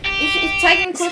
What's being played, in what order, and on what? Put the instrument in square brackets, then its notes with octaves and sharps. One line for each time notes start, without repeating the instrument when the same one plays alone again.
[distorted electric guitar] G4